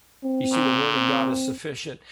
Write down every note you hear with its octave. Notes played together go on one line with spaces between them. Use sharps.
C4
A#2
C4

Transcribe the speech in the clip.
You see, the Word of God is sufficient.